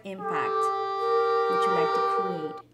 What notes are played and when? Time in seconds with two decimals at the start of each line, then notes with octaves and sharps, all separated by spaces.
0.20 G4 A4
1.00 A#4